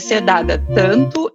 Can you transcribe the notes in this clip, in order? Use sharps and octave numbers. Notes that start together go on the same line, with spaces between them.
A#3 F4
C#2
C3 F4 D5
C3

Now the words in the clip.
ser dada tanto